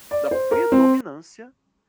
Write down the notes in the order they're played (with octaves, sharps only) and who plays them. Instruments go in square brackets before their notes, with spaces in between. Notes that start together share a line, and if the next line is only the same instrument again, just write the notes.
[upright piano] D5
C5
A#4
C4